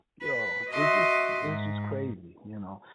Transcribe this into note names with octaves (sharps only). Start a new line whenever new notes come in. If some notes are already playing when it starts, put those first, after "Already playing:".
B4
F#4 D#5 E5 F#5 C6 D6
G#2